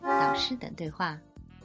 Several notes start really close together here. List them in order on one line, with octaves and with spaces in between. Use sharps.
F4 C#4 G4